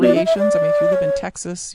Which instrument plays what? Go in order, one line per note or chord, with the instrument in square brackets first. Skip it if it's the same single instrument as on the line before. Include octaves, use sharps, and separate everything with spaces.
[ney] D5
E5
E5
D5
C#5